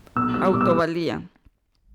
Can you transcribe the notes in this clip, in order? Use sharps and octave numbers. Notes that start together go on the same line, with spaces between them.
B1 E6
G3 E6
B1 D6
E6